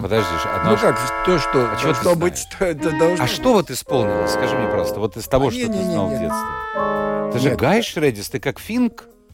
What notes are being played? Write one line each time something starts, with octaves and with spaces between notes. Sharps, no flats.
E4 A4 C#5 F5
D#4
B1 G#2 C5
A3
A4 B5 D#6
D#3 G#3 C#5 D5 C6 C#6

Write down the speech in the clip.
Подожди, одно Ну как, то, что А ты должно быть, то это должно А быть. что вот исполнилось? Скажи мне, пожалуйста, вот из того, А, что ты не-не-не, знал в нет. детстве. Ты же. Гай Шредис, ты как финк?